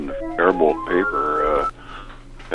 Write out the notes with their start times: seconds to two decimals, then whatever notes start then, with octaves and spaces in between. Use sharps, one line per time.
0.08 C#5
0.18 E4 E5
0.30 F5
0.42 G#4 C5 G#5
0.54 G#5
0.65 E4 G#5
0.77 C6
0.88 G#4 C#6
0.92 C5
1.00 F6
1.11 F4 E6
1.35 G#4 C5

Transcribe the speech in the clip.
in the Faribault paper uh,